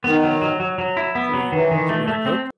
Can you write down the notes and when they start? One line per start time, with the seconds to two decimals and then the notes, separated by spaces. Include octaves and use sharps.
0.04 D#3 B3
0.24 F#3
0.42 F#3
0.60 F#3
0.78 F#3
0.97 E4
1.15 B3
1.34 F#3
1.52 D#3 E3
1.71 D#3
1.89 A3
2.08 A3
2.26 C4